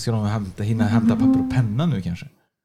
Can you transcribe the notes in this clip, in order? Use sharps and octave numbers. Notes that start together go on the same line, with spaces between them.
A#3
A#3
A#3
C4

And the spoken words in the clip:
Ska de hämta, hinna hämta papper och penna nu kanske?